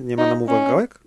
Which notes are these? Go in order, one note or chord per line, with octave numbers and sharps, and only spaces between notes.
D#4
C#4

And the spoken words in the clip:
Nie ma namówek gałek?